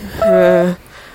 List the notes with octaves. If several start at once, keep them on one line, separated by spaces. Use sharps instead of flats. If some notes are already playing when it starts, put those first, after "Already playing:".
E5